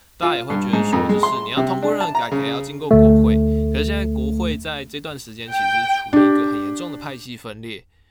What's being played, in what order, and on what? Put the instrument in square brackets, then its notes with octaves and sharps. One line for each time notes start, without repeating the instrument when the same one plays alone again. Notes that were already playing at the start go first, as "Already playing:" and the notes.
[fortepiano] F4
G2
G#2
F2
G#3
C6
C3
D4
A5
A#5
C#3
[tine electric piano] D2 A3
[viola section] G5
[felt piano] D4 G4